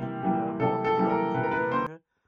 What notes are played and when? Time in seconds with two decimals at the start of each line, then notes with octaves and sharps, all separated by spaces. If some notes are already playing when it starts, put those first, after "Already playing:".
Already playing: C3 E3 G3 A#3
0.22 E3 G3 A#3
0.60 C3 A4
0.85 A4
0.97 E3 G3 A#3
1.09 A#4
1.34 C3 B4
1.43 A#4
1.51 B4
1.71 A#3 C5